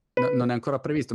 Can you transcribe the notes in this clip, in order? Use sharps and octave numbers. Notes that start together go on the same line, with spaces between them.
B4